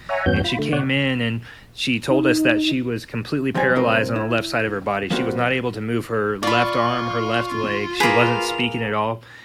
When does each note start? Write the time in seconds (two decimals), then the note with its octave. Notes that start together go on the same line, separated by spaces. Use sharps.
0.09 C#5 E5 F#5 G#5 A#5
0.26 E2 G2 B3 C#4 F#4 G6
0.44 F4 B5
0.59 D3 A3
0.73 B2 C#5 D5 F#5
2.10 D#4
3.54 F#2 F3 G3 C4 G#5
3.75 C2 G#2 C4 F4 A#4
4.16 E4
5.10 F3 G3 A#3 C4 F#4
6.43 F4 D5 B5 C#6
8.00 A#3 G#4 B4 F7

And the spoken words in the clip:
and she came in and she told us that she was completely paralyzed on the left side of her body. She was not able to move her left arm, her left leg. She wasn't speaking at all.